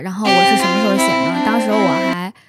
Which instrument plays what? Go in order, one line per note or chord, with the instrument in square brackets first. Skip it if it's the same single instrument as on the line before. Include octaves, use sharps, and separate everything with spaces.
[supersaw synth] C4 [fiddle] G4
[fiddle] F4
E4
D4
E4